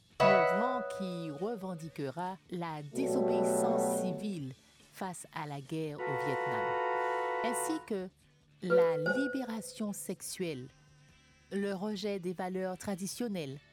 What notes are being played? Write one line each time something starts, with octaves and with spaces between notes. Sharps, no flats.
B4 C#5 D#5 E5 F#5
B2 F#3 G3 A3
F4 F#4 A4 B4 A#5 B5
B4
C5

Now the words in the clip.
mouvement qui revendiquera la désobéissance civile face à la guerre au Vietnam, ainsi que la libération sexuelle, le rejet des valeurs traditionnelles.